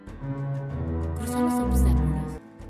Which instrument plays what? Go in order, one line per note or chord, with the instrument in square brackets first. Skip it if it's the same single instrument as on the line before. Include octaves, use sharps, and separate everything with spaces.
[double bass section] C#3
E2
B3
C2
D#3